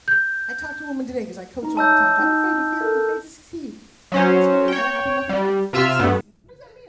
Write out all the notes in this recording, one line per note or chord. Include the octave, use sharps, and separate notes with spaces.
G6
D#4 A#5
C#5 D#5 E5 A5 E6 G6
D#4 D#5 G5
A4 A#4
F#3 C#4 C5
C#5 G5
G3
C3 F4 E5 E6 F6
G2 A3 B3